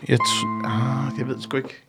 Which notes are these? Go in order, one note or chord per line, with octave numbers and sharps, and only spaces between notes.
A2 C6